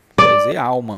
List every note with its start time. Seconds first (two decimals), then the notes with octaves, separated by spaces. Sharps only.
0.18 D5